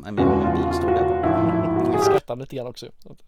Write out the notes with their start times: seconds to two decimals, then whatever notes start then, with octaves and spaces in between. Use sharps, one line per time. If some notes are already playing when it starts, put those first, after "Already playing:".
0.18 E1 E2 C#3 E3 G#3 F#4
0.44 F4
0.71 F4
0.88 F#4
1.23 A1 G#2 F3 E4
1.49 E4
1.76 F#4
1.94 G#4
2.02 G4